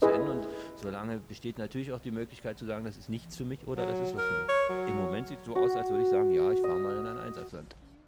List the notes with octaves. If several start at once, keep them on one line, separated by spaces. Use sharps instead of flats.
E4 G#4 B4 D#5
F#3
A#4
C#5
F#3
F#4
D#5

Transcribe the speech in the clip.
zu Ende und solange besteht natürlich auch die Möglichkeit zu sagen, das ist nichts für mich oder das ist was für mich. Im Moment sieht es so aus, als würde ich sagen, ja, ich fahre mal in ein Einsatzland.